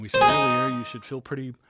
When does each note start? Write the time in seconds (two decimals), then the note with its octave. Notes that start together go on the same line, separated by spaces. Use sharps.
0.14 C5
0.21 G#4
0.28 D#4